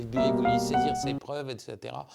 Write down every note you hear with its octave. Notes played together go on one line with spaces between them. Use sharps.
B2 G3 A#3 E5
F5
F#5
C#3